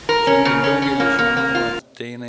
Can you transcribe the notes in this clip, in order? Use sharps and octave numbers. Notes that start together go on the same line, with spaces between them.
A#4
C#4
C#3
C#4
C#4
A#3
A#3
A#3
F4